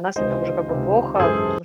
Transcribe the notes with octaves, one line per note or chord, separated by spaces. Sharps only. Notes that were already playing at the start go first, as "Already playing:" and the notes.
C#2 C3 D#3 G#3 C5 D#5
C#2 C3 D#3 G#3
A4
F#2 E3 G#3 G#4 C5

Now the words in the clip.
нас это уже как бы плохо, потому